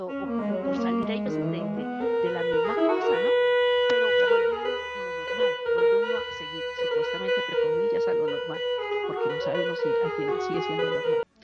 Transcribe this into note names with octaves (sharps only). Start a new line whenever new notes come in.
C#4
A#3
G#3
F#3
C#4
A#3
G#3
D#3
E3
G#3
B3
A#4
B4
B4
A#4
G#4
E4
F#4
A#4
B4
A#4
A#4
G#4
B4
B4
B4
A#4
A#4
B4
B4
A#4
B4
B4
A#4
B4
B4
G#4
G#4
F#4
A#4
B4
C#5
B4
B4
A#4
G#4
F#4
G#4
B4
B4
A#4